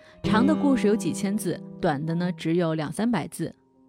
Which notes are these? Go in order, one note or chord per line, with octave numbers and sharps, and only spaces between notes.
E3 G3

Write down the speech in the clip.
长的故事有几千字，短的呢只有两三百字。